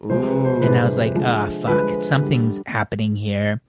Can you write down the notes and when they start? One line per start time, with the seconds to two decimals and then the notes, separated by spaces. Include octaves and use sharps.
0.10 C3 F3 G#3 C5
0.27 B4
0.45 C5
0.62 C3 F3 G#3 B4
1.15 D3 F3 G#3
1.67 D3 F3 G#3 B4
2.20 D3 G3